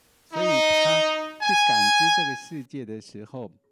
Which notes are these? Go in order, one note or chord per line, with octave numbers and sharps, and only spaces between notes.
D#4
G#5